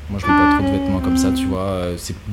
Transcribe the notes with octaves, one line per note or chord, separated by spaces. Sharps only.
D4
C#4
C4